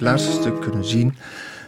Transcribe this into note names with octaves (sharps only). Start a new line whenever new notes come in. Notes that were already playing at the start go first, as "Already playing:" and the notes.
D#3
G#3
E3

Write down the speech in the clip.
laatste stuk kunnen zien,